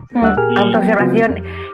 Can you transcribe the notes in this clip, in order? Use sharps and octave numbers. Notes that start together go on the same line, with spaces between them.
D2 G3 D4 F#5 E6 F#6
A#2 G4 G#4 A#4 G#5 F6
F#3 A#3 B3 G5
C#3 F#3 B3 C4 F4 F#4
F2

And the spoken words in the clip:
Mm, mm, autoobservación.